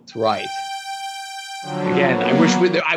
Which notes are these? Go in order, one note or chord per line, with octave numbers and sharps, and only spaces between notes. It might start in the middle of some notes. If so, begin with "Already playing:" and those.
G5
D3 F3 F#3
F#3 A#3 B3